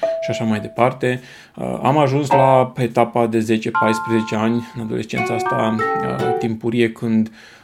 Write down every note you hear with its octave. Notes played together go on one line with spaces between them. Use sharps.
E5
C#5 F5 F#5 A5 A#5
A5 C6 F6
F4 F#4 C#7 D#7
A#5 D6 G6
C#4 G4 A4 E6 A#6
G3 F#4 A4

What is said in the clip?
și așa mai departe. Am ajuns la etapa de 10-14 ani, în adolescența asta timpurie când